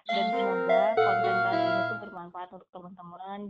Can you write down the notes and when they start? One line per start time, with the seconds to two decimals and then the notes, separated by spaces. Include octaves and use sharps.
0.09 A3 F5
0.33 C4 A#4
0.69 E5 F5
0.97 A#2 A4 F5 F#5
1.24 F#4 F6
1.52 E4